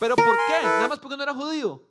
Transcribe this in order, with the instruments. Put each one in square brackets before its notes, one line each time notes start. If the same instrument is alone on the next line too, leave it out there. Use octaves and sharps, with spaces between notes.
[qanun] A#4
[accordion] G#5 C6
E4 A4 B4